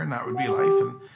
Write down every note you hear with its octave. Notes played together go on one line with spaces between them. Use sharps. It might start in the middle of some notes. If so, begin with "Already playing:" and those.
F#4
F#5
G4
G4